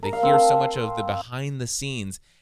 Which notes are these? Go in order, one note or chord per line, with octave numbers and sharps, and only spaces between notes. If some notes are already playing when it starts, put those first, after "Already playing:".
A#4
F5
C4
A4